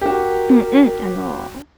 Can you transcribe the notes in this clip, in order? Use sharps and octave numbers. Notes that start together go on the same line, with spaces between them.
F#4 G4 A#4